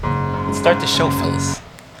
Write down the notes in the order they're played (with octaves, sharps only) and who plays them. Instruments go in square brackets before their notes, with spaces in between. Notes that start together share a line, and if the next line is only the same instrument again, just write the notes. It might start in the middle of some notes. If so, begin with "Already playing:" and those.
[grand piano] F#1 [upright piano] G#2
[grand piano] C#3
[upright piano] F#2
[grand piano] G#3
[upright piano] G#2
[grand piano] G#3
[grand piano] F#1 [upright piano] F#2
[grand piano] F#1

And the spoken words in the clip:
let's start the show, fellas.